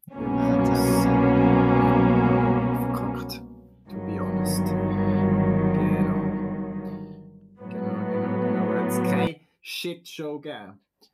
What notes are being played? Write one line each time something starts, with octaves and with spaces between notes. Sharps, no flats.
C2 B2 F#3 A#3 C#4
G1 G2 D#3 F#3
A2 F#3 B3